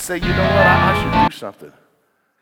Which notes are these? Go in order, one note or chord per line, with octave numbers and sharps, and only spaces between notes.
F#1 F2 A#2 G#3 F4
E3
A5
D6
A1
F#1 A2 F3 A3 B3 C#4 D4